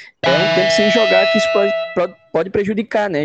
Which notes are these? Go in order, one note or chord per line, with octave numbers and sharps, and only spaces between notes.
E5 G#5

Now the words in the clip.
é um tempo sem jogar que isso pode, pode prejudicar, né?